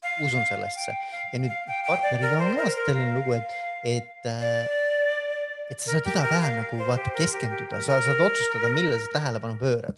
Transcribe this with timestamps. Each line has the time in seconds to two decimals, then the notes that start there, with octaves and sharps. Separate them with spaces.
0.03 F5
0.76 G5
1.11 F5
1.48 F5
1.67 G5
1.84 G5
2.03 D5
2.22 A#4
2.39 C5
2.58 A#4
2.76 A#4
2.94 F5
4.40 D5
5.87 A#4
6.05 G4
6.17 G4
6.22 A#4
6.41 F5
6.78 C5
6.96 G4
7.14 A#4
7.32 G4
7.50 G4
7.70 A#4
7.87 A#4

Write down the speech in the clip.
usun sellesse ja nüüd noh, partneriga on ka selline lugu, et, et, äh, et sa saad iga päev nagu vaata keskenduda, sa saad otsustada, millele sa tähelepanu pöörad,